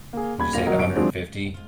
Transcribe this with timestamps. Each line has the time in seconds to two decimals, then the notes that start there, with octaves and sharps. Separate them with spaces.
0.13 A#3 G#4
0.39 D#1 B5 G#6
0.53 A#1 A#3 F4 A#6 F7
0.66 F#3 A#4 D#5
0.78 G1 D7
0.96 D#3 F3 F#3 G#3 C4 D4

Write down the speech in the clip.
and just ate 150.